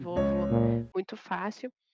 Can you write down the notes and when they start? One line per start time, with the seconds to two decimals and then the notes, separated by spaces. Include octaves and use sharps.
0.16 C#2 C#5
0.50 A#2